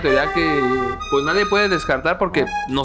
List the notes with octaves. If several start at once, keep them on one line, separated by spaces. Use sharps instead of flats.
D5
G4
D#6
F#2
G#5